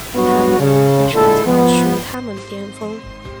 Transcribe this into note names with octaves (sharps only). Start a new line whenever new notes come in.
G2 F#3 B3 F#4
C#3
A#2 D3 G#3 E4 A4
F3 B3